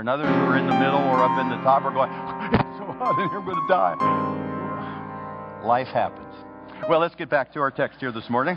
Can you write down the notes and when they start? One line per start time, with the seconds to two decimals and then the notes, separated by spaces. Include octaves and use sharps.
0.23 C3 F3 G#3 C#4
0.71 G5
1.13 C6
1.18 A#5
3.06 C6
3.53 C#6
4.00 G2 D#3 G#3 C4 C6
6.83 D#5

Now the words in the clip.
And others who are in the middle or up in the top are going, It's so hot in here, I'm going to die. Life happens. Well, let's get back to our text here this morning.